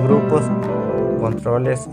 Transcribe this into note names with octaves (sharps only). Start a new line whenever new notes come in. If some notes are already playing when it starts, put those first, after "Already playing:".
Already playing: B2 C5 E5
G3
B2
G3
A2 B4 D5
A4 C5
F3 A3 G4 B4
A4 C5
G2